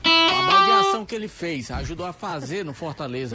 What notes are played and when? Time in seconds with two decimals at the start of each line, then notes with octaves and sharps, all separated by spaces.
0.06 E4
0.28 F#4
0.50 G4